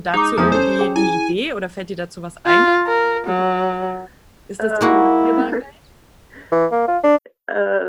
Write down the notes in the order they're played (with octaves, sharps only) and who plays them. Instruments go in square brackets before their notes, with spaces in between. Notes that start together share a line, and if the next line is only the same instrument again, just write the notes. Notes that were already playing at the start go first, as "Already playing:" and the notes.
[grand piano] G#3 [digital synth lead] D#4 [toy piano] D6 D#6
[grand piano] E2 E3 [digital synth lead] F3 [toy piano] A#5 D#6
[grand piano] C#4 A4 [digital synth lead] C5
[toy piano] G#4 G5
[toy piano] E4 [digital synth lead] G#5
[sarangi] F4
A#4
F#3
[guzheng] G#3 A#3 F#4 [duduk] E4
[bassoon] E3
A#3
F4
D4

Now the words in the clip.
dazu irgendwie eine Idee oder fällt dir dazu was ein? Ist das ähm, äh,